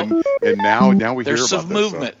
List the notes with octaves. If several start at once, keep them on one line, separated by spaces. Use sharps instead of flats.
E4
C#5
A#4
A5
G3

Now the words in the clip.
and and now now we There's hear some about this, so movement.